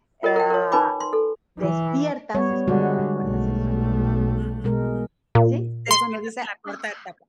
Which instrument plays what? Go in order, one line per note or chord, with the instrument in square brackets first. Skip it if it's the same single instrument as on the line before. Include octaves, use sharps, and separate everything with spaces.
[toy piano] F4 A#4 C#5 D#5
A#4 G5
A#4 C#5
D#4 B4 G#5 B5 D6
C6
A4
[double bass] E3
[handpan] G3 C#5 [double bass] B3
[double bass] D3 [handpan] G3 G#3 F#4
[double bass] B1 A3
[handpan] B2 G#3 A#4
[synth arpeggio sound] A#2
C6